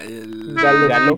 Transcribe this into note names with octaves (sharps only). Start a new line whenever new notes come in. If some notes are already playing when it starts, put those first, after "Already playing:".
E4
D#4
D#4